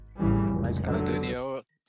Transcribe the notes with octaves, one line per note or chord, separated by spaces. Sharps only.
A1 F2 A2 C#3 E3 G3
F1 C#2
D3 F#3